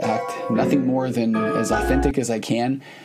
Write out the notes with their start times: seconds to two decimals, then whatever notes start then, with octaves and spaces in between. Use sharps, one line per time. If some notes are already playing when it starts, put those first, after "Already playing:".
0.02 B4 C5 F5 G5 B5 C#6
0.54 F3 F#3 A3 C4
1.34 F3 E4 A4 D6 D#6 G#6
1.71 A#1 F4 G#4 F#5 G#5 F#6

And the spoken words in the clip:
act nothing more than as authentic as I can